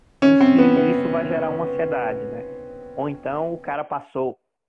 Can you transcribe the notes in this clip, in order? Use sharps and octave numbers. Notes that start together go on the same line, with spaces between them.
C#4
C4
B3
B3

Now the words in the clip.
em que isso vai gerar uma ansiedade, né? Ou então o cara passou